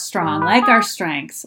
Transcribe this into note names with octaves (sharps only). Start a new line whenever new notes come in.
G#2 G3 G4
B4
G#4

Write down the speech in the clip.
strong, like our strengths,